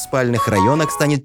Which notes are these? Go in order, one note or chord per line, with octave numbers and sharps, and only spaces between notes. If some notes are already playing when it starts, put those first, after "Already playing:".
Already playing: F#5
C#5 E5
A#4 C#5
C#4 E4 B4
G#4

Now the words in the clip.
спальных районах станет